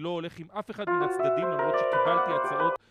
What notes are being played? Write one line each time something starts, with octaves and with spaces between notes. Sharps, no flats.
F4
F#4
E5
C5
A#4
D5
B4
A#3
F#5
C5
G4
B4